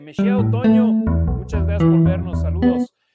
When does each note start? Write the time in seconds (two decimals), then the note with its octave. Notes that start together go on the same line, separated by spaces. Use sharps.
0.19 G3
0.39 A2
0.64 A3
1.07 E2
1.28 B1
1.54 E2
1.80 E3
2.06 F2
2.33 E2
2.62 B3